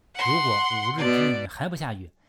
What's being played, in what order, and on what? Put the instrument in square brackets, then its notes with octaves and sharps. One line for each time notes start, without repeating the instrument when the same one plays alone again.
[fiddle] F#5 C6
[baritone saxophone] B2 [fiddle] D5